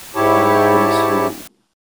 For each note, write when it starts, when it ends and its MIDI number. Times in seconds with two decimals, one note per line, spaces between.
0.15 1.27 44
0.15 1.27 64
0.15 1.27 67
0.15 1.27 73
0.15 1.27 81